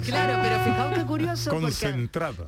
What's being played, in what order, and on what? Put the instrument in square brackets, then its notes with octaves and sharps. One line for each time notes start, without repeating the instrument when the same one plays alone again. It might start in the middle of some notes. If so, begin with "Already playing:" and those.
Already playing: [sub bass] A#2
[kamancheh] F#4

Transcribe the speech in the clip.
Claro, pero fijaos qué curioso porque Concentrado.